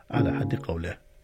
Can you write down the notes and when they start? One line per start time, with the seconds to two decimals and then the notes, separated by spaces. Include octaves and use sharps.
0.12 C#3 A#3 F4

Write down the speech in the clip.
على حد قوله.